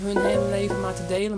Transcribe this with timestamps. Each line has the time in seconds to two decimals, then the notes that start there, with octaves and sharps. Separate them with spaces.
0.16 B4
0.25 C5
0.34 A#2 C#5
0.70 B4